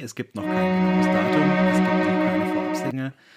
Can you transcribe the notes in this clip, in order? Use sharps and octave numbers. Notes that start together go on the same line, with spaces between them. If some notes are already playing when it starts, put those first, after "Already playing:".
F#3 D#4